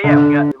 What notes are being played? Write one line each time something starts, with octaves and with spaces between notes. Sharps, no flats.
D3